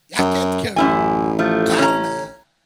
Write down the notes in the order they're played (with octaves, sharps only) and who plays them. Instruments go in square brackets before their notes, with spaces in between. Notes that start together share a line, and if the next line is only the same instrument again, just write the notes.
[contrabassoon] F#2
[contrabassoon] A1 [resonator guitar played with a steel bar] F#2 E4 G#5
[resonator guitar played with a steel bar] F3 A3
C#4 A#5